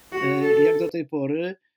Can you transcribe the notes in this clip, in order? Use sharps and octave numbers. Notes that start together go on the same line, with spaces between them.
F#4
A4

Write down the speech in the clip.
e, jak do tej pory